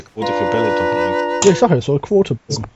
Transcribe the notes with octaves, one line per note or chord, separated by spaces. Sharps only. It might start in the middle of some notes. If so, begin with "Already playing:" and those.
D4 F4 B4 A#5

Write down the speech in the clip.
Quote für Bellator bringen. Ja, ich sag ja, es soll Quote bringen.